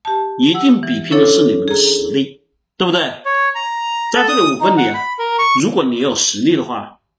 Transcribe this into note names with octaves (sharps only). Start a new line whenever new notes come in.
G4 A5
F#5 E6
E3
C#4 D4 E4 A4 C#5
G#4 A#5
C#5
A#5
A4
D#6
D#4
F#5
B5
A#4
C#6